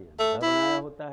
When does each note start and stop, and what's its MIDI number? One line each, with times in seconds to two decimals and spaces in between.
0.19 0.35 57
0.42 0.76 64